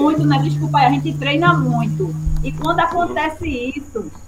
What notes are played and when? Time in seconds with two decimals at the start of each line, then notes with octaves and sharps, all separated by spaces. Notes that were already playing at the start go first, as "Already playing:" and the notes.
0.18 D3
1.47 D#3